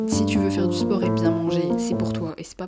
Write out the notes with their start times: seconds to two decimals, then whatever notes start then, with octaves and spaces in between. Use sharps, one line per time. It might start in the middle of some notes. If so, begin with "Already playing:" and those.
Already playing: A3
0.12 G2
0.35 G2
0.57 F3
0.80 A#3
1.02 A2
1.25 E4
1.47 F3
1.70 A#3
1.92 A2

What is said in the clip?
Si tu veux faire du sport et bien manger, c'est pour toi et c'est pas